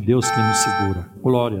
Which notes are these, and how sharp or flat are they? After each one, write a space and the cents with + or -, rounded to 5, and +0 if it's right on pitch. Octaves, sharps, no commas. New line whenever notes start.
A4 +0 G5 +0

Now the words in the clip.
Deus quem nos segura. Glória